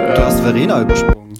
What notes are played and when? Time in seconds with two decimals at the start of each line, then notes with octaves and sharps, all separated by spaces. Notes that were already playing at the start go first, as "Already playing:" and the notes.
Already playing: C3 F3 A3 F4 F#4 A#4 C#5 F5
0.11 D#5
0.26 C3 F3 A#3
0.89 A#4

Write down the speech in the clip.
Äh du hast Verena übersprungen.